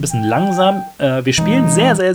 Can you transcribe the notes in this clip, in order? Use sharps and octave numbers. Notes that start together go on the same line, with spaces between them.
G5
E3 G#3 D#4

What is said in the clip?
bisschen langsam. Äh, wir spielen sehr, sehr,